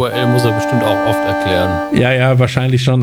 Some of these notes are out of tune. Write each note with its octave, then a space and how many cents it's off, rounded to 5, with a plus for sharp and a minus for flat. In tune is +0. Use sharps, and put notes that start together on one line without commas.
A#3 +25 D4 +5 G5 +0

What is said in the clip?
URL muss er bestimmt auch oft erklären. Ja, ja, wahrscheinlich schon.